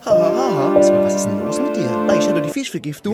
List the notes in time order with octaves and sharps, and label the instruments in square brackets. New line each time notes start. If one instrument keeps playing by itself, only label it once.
[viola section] G3 D4 F4 [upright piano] D#5
[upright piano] D5
[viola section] A3 D4 F4 C5
[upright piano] D5